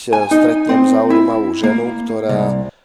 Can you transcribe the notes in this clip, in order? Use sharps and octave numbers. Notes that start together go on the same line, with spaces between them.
G#5
D#4
C4
E4
A#3
C2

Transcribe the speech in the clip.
e, stretnem zaujímavú ženu, ktorá,